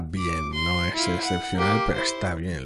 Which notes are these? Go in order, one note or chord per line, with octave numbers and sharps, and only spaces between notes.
D6
C6
E4 F4
F#5
A#3 G4
E4 C5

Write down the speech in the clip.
bien. No es excepcional, pero está bien.